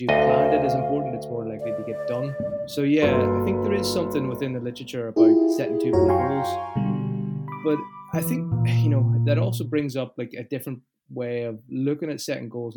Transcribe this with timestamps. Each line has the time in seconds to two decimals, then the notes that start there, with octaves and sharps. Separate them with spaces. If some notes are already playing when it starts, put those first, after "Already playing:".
0.09 D2 D#5 F5
1.61 D5
3.02 G1 A#3 F#4 A4 B4 C6
5.16 E4 F4 G4 G#4
5.93 F#2 F4 F#4 C#5 A#5
6.08 F5 G5 G#5 A#5 C6 C#6
6.75 B2 D3 G3
7.48 B5 D6
8.14 E3
8.52 A#2